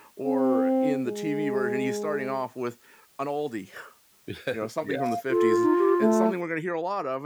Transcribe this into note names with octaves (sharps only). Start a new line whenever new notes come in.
C4
G#3
F5
F4 A4
D#4
G4
A3